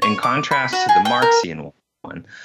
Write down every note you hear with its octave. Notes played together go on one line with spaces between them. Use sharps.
C#5
D6
B5
F#4
G#4
G5
A#4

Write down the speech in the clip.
In contrast to the Marxian one